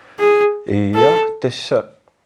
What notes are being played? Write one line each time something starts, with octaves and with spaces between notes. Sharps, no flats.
G#4
A4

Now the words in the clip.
ия тасса